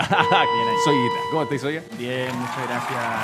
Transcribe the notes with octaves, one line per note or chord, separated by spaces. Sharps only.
A#4 B5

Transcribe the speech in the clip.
Bien ahí. Soy Ita. ¿Cómo estáis, Soya? Bien, muchas gracias.